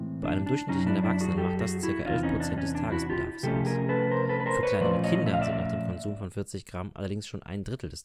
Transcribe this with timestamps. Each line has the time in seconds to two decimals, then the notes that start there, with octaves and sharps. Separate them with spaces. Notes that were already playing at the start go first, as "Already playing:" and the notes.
Already playing: A2 E3 G#3 C4
0.24 D4
0.47 D4
0.68 F#2 C#3 F#3 C#4 D#4
0.86 D4 E4
1.03 D4 E4
1.21 F#4 G#4
1.38 G4 A4
1.60 F#4 G#4
1.83 E4 F#4
2.06 E2 C3 E3 D#4 F4
2.23 C#4 D#4
2.40 D4
2.58 C#4
2.75 D4
2.92 E4 F#4
3.10 F4 G4
3.43 C3 F3 A3 C#4 G4 A4
3.66 G#4 A#4
3.89 A4 B4
4.11 A#4 C5
4.29 A4 B4
4.40 B4
4.46 A#4 C5
4.63 B4 C#5
4.80 A#2 F3 A3 C#4 C5 D5
5.04 C#5 D#5
5.26 E5
5.34 F5
5.41 D5 E5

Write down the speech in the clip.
Bei einem durchschnittlichen Erwachsenen macht das ca. 11 Prozent des Tagesbedarfs aus. Für kleinere Kinder sind nach dem Konsum von 40 Gramm allerdings schon ein Drittel des